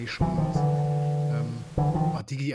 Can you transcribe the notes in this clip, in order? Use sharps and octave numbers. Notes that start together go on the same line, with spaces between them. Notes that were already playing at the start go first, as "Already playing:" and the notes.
E3 F#3
D#3 F3
D3 E3
D3 E3
D#3 F3